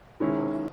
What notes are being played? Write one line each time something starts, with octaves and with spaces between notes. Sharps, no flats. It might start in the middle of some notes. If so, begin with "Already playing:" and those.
D#3 G#3 C#4 E4